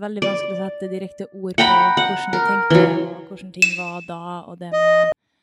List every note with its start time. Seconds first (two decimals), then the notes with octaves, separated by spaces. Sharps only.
0.22 D5
1.58 F#5 G5 A#5 B5
1.97 F#5
2.33 A#4
2.70 E3 F#3
3.62 E7
4.73 D#5